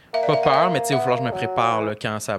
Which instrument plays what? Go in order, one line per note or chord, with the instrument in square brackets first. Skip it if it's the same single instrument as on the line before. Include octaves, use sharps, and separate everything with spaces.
[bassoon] A#3 [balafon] E5
[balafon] D5
E5
F#5
E5
[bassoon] B3 [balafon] E5
[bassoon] A#3
F#3
E3